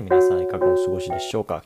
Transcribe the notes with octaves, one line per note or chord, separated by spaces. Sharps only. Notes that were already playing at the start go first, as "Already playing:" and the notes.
F#4 C#5 F#5
F#4 C#5 G5
B4 E5 G5